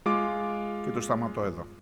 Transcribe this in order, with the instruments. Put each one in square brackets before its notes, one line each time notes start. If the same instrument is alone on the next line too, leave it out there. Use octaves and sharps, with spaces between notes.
[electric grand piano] G#3 F4 D6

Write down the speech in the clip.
Και το σταματώ εδώ.